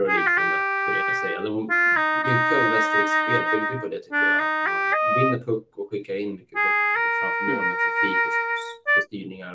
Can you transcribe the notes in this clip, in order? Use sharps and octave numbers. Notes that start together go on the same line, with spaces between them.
G#4
G4
F4
G4
F4
D#4
D#4
D4
D#4
G4
D#5
G#4
A#4
D5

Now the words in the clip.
och liknande skulle jag säga. De mycket av Västerviks spel byggde på det tycker jag. Att man vinner puck och skickar in mycket puck framför mål mm. med trafik och förstyrningar